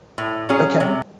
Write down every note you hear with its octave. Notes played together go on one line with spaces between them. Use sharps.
A2
F#3 C#4 G#4
C3